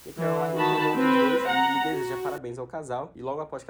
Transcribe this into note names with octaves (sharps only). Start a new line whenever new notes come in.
E3
D#3 F#4 A5 B5
C4 B4
F#5 A#5
F#4